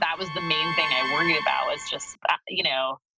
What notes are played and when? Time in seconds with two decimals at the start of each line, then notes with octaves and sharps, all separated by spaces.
0.21 A5 C6 C#6 G6